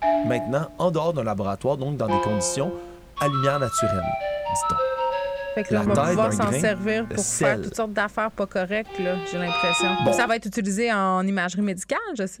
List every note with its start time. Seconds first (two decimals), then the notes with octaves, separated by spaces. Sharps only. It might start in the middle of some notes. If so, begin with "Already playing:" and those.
0.02 D4 E5 G#5
2.08 F3 G#5 B5
3.17 C#6
3.33 E6
3.48 E6
3.78 E5
4.02 G5
4.20 D5
4.45 A#5
4.62 E6
4.78 C5
4.97 A#5
5.11 C#5
5.36 C#5
5.86 A#2
8.88 G4
9.47 F5 A#5 D#6
9.80 F4 G#5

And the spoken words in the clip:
maintenant en dehors d'un laboratoire, donc dans des conditions à lumière naturelle, dit-on. Fait que là, on va pouvoir s'en servir pour sel. faire toutes sortes d'affaires pas correctes, là, j'ai l'impression. Bon. Ça va être utilisé en imagerie médicale, je sais.